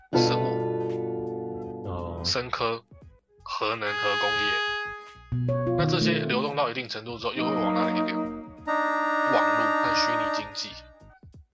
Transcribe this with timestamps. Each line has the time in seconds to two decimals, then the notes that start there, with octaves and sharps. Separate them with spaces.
0.13 G2 B2 F4 A4 B4
3.85 G#4
5.32 B2
5.49 C#5
5.67 F4
5.79 D#3
6.01 A3
7.35 F#3 A#3 D#4
8.67 D4 D#4 A#5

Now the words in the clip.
生物、哦，生科、核能、核工业。那这些流动到一定程度之后，又会往哪里流？网络和虚拟经济。